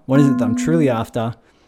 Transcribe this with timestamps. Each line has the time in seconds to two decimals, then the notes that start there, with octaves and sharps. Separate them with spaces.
0.15 B3